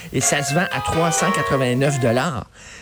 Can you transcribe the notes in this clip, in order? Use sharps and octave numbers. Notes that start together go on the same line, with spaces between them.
C#5 F5
C5
G#5 B5 D#6
D#4 G4 B4 C5
A#4 C5 C#5 E5
F4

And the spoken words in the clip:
et ça se vend à 389 dollars.